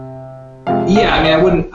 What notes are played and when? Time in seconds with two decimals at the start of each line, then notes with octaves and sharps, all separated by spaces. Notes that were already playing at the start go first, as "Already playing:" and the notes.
Already playing: C3
0.67 F2 C3 F3 G#3 F5
0.96 F5
1.25 D#5